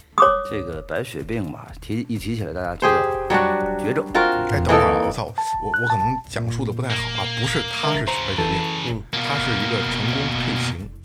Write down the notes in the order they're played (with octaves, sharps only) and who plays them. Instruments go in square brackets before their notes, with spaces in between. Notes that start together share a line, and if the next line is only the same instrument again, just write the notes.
[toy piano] C#5 D6 D#6
[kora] G4 G#4 C5
F#3 G3 D4 F#4
C4 F4 F#4 A#4
E3 A#3 D#4 A4
[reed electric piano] A5
F#6
A5
[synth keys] A#2
[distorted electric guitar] A#3
[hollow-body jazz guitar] C#2 D3 A#4 [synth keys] E5
[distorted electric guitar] C#3 F#3 [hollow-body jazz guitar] C5 [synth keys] A#5
[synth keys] E3 [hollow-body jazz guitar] A4
[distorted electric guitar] B2 A#3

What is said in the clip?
这个白血病嘛，提一提起来，大家觉得哈，绝症。哎，等会儿啊，我操，我我可能讲述的不太好啊，不是他是白血病，嗯，他是一个成功配型，